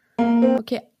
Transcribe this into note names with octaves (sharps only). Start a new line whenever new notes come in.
A#3
C4